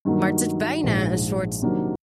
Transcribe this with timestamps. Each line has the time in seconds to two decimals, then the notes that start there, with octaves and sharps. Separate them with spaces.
0.05 G2 D#3 F#3 A#3
0.84 A#1 G#2 F3
1.62 C3 D#3 F#3 A#3 D4